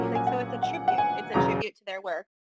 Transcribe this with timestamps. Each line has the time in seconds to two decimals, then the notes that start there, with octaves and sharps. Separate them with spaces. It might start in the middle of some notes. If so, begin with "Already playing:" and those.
Already playing: A#1 A#2 F#3 A#3 C#4 F#5
0.15 G#5
0.27 F#5
0.63 F#5
0.88 F#5
0.98 G#5
1.34 E1 E2 C#3 F#3 A#5